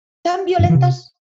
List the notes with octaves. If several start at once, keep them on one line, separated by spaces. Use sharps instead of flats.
G2
D3
E3
C3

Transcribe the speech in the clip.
tan violentas,